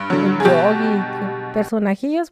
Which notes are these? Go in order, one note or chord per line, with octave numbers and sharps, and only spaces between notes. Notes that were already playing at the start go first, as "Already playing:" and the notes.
Already playing: G2
D3 F#3
G#4
B2 G4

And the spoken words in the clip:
el Yogi, personajillos